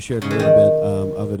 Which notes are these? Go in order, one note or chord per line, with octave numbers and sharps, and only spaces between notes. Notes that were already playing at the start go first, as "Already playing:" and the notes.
C#3
E3
D#3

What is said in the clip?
shared a little bit um, of it